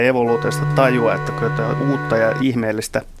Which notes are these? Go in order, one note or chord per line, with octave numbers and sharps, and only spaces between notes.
D3 F#4 B4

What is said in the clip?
evoluutiosta tajua, että kun jotain uutta ja ihmeellistä